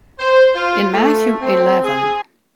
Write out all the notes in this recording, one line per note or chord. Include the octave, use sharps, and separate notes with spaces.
C5
F4
A3
C4
G#4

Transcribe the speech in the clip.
In Matthew 11,